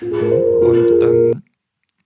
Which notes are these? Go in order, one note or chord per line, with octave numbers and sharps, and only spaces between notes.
F4
G#4
A#4
C5
A#4
F4
A#4
G#4
A#4